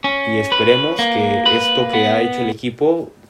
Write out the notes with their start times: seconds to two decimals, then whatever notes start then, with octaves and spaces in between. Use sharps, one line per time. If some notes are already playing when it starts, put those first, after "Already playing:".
0.04 C#4
0.52 B4
0.99 A#3
1.46 B4
1.93 B3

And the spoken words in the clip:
y esperemos que esto que ha hecho el equipo